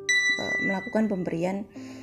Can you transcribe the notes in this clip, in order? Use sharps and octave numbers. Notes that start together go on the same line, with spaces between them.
B6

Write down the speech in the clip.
uh, melakukan pemberian